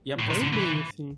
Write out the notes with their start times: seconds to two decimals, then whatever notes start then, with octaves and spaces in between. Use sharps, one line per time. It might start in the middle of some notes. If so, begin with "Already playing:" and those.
0.20 A2
0.31 C3
0.42 D3
0.53 E3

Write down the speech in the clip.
E a E caiu possi- bem, assim.